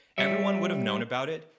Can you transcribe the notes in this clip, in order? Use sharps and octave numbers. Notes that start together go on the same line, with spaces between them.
G3 C#5 E5